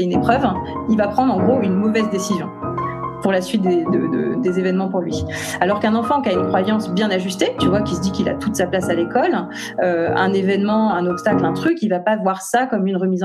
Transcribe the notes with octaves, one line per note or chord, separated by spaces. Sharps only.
F1 D#2 C#3 F3 G#3 F#5
G#5
A#5
C6
A#1 G#2 F#3 A#3
C#6
C6
C2 C3 F3 D#6
C6
C#6
C6
F5
C#2 C3 F3 G#3 C#6
F6
G#1 F#2 D#3
C6
D#6
A#1 G#2 F#3 A#3 D#6
F1 D#2 C#3 D#6
A#1 A#2 G#3 F6
A#1 A#2 F3 A#3
D#6
F6
D#6
C#2 C#3 F#3 A#3 D#6